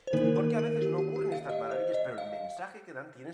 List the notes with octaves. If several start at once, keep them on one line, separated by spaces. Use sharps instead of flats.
C5
D#3 A#3 D#4 A#4
A#4
A#4
G4
G4
G4
F5
D#5
C5
D#5
F5